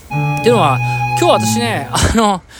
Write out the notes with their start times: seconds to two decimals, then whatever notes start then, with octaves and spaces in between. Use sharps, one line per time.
0.11 D3 G#5
0.41 B2
1.33 A2
1.64 B2